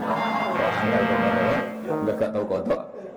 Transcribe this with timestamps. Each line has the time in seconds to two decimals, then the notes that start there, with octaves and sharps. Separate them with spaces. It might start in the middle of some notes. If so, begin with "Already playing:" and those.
0.15 F5
0.53 B2 F3
0.87 A#3
1.89 D#3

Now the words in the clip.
Kok angel ke mana kok? Enggak tahu kodok